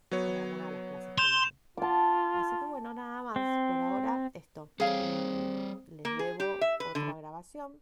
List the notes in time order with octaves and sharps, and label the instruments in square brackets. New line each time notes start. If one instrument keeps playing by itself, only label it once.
[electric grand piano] F#3 B3 C#5
[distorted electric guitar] C6 [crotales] G6 E7 F7
[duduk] F4 [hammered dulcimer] A5 D6
[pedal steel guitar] C4
[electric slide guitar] G3 C#5 [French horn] C4 [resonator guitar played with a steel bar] G#4 F5
[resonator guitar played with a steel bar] A#3
G#4
G4
E5
B4
D3